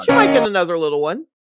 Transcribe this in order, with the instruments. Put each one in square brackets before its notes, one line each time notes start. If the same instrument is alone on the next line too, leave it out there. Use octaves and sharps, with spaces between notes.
[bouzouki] D#3 F#3 A#3 D#4 [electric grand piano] C#4